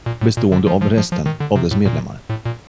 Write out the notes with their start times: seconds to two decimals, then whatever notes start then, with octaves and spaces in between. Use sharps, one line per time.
0.06 A#2
0.21 A2
0.37 A#2
0.52 D3
0.67 F3
0.82 F3
0.97 F3
1.11 F3
1.26 D#3
1.40 D3
1.56 C3
1.71 A2
1.86 A#2
2.30 A2
2.46 A#2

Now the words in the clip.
bestående av resten av dess medlemmar.